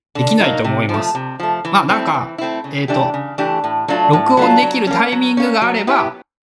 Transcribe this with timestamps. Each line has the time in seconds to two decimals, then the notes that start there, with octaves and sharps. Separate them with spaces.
0.15 D3
0.40 F#3 A#3 D#4
0.64 C3
0.89 F3
0.94 A3
1.15 C3
1.40 F3 A3
1.65 E3
1.89 A3 C4 E4
2.14 E3
2.38 A3 C4 E4
2.64 C#3
2.88 E3 A3 D4 G4
3.14 C#3
3.38 E3 A3 D4 G4
3.64 A2
3.88 F#3 A3 D4 F4
4.13 A2
4.37 F#3 A3 D4 F4
4.62 F#3
4.87 A#3 C#4
5.12 F#3
5.37 A#3 C#4
5.62 F#3
5.87 B3 E4 G4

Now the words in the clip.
できないと思います。まあなんか、えっ、と、録音できるタイミングがあれば、